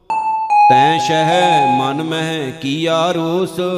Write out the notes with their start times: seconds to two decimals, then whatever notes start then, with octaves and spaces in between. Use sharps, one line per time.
0.10 A5
0.50 G#5
1.32 F#5
1.42 G#5
1.52 G#5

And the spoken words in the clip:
ਤੈ ਸ਼ਹਿ ਮਨ ਮਹਿ ਕੀਆ ਰੋਸ,